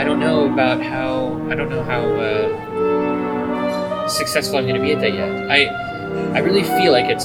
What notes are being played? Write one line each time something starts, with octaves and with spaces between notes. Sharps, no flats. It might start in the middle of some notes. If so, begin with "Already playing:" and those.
Already playing: F#3 B3 D4
D#4
D#3 F#3 A#3
G#4
A4
F#3 B3 D4 A4
D5
D#5
G3 C4
E5
F5
E3 G3 A#3 D4
F#5